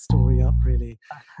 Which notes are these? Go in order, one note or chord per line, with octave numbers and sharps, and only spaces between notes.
A#1